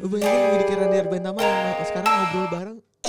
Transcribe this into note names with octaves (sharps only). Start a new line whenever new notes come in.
G3 G#4 D5
G#3 A#3 C4 A#4 A#5
A#3 D4 A5 E6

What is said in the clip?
Lu bayangin jadi kayak Randi Arbiantama yang no- sekarang ngobrol bareng